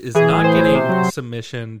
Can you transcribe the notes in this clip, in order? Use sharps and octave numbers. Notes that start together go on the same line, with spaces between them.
E3 G#4
A2
A2 C5
E3
C3
F#3